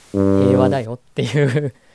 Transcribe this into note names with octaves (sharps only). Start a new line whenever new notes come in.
G2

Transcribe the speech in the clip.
平和だよっていう